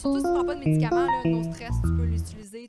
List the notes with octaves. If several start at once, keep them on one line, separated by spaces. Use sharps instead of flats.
C#4
F4
D#3
F4
A#5
E3
A#1
E2